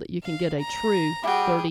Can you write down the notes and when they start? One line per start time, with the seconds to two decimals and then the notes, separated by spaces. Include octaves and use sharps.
0.23 F5
0.60 A#5
1.24 G3 E4 F#4 G#4 G5